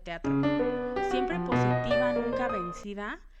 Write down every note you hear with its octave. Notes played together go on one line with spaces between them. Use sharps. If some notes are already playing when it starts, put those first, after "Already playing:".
C#3
D4
B3
G4
F#4
F3
B2
D#5
D5
A#3
C5
D#6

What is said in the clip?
teatro. Siempre positiva, nunca vencida.